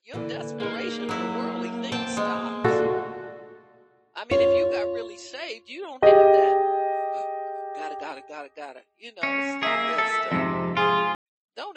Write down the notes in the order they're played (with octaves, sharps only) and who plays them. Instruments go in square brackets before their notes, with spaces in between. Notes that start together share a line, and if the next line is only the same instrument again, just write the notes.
[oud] D3 E3 A#3
[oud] G#3 D#4 [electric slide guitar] A#3
[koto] F#3 E4
[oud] B3 C4 [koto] G5 A5
[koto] G#3
[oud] D4 D#4 F4 [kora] F#4 A4
[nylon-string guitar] F4 C#5
[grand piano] G4 G#4 D#5
[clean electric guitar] C#4
[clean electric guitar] A#3 G#4 [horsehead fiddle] E5
[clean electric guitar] A4
F2 G#2 C3
[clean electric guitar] F4 [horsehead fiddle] G#4